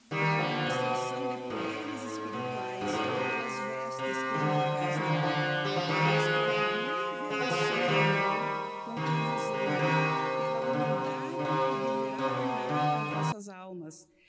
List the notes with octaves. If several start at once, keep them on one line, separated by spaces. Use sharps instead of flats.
D#3 G3
D3 F3
B2
G#2
B2
G2
G#2
B2
C3
C3
D#3
D3
F3
D#3
D3 F3
D3 F3
G3
F3
D#3 G3
F3 G#3
F3 G#3
G#3
B3
F3 G#3
G3
F3
D#3 G3
C3 D#3
C3
D3
C3 D#3
C3
D3
C3
D3
C3
C3
B2
D3
C3 D#3